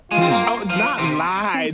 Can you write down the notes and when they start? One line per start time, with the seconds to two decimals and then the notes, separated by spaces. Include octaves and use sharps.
0.12 G#3 F4
0.22 C4
0.31 A#3
0.70 F3
0.98 C3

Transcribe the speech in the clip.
Hmm. Oh, not lie.